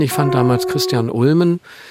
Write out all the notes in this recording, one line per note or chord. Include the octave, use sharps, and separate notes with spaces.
F#4
F4
F#4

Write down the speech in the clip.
Ich fand damals Christian Ulmen